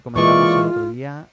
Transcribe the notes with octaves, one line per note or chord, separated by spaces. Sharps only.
A#2 E3 G#3 F4 D5 C#6